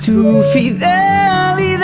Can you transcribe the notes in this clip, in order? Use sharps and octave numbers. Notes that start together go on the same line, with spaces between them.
G4
D5
C#5